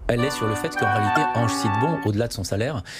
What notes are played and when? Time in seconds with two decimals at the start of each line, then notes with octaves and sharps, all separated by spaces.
0.16 B3 D4 F#4 D5
0.75 B3 F#4 G5
1.06 A5
1.35 C#4 G4
1.64 A5